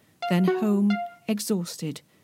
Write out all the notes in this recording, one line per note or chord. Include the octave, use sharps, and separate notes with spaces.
F5
F#4
F5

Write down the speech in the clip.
then home, exhausted,